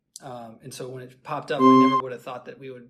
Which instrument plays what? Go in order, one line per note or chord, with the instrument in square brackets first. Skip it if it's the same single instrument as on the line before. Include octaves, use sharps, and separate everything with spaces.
[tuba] C3 [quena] C6